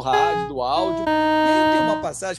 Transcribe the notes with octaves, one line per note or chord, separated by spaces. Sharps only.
G#4
E4
D#4